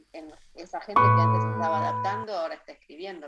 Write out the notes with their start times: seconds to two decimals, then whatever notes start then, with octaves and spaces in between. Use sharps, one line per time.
0.96 A2 B4 C#6